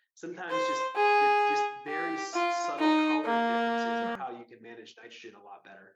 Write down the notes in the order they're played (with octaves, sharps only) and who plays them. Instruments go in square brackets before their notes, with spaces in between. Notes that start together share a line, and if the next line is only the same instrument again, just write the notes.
[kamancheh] C5
G#4
G4
F4
D#4
A#3